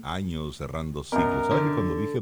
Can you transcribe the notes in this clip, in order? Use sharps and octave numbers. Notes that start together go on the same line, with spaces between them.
F#2 B2 A#4
D3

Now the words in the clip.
años, cerrando ciclos. ¿Sabes que cuando dije